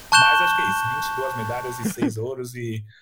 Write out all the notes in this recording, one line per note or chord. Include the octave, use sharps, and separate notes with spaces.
A5 C#6 F#6 G6 E7 G7